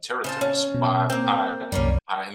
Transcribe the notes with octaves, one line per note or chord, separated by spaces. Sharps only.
C#3 C5 A5
C#4
B2
A#3 C4 G5
C2 F#2 G3 A#3 C#4